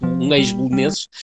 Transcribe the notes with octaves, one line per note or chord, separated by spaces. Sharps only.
F3
G3
G3